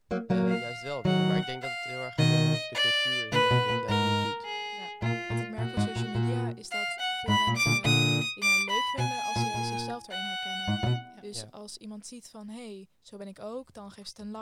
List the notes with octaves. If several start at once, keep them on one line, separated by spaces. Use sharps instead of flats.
F#3 A#3
F#3 A#3
F5
D#3 F#3 F#5
F5
B2 D#3 D#5
D5
A#2 D3 B4
B2
A#2
G#2 A#4
G#4
A#2 F4
A#2
A#2 F#4
G#2
A#2
A#2
F5
F#5
G#2 B5
A#2
D6
A#2 D3
A#2 D3 D#6
D6
B5
B2 G#5
A#2
A#2
F#5
G#2
A#2
B2